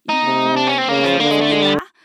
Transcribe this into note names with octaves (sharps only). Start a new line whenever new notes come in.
D#4
C3
D4
C#4
C4
C#3 A#3
F3
D3 A#3
G#3
A3
G#3
G3